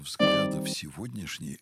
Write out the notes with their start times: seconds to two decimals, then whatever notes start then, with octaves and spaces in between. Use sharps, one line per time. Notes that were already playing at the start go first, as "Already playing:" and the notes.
0.20 D#3 G3 C4 D#4 D5